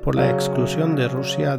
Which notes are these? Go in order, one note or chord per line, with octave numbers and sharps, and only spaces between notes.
C#3 F#3 C#4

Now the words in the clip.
por la exclusión de Rusia